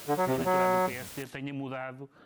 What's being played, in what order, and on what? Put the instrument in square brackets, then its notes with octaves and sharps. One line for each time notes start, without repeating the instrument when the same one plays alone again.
[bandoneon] D3
F#3
C3
E2
F#3